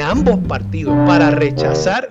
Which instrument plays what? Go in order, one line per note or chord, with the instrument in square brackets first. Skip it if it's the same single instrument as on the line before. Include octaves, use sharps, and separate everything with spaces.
[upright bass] E3 F#3
G2
[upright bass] C3 [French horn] D4
[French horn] D#2